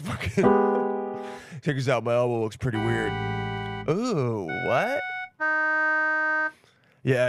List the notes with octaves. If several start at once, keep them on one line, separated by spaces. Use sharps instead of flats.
G#3 B3 G4
A1 G#3 G4 F#5 B5
F#5
D#4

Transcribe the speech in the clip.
fucking. Check this out. My elbow looks pretty weird. Ooh, what? Yeah,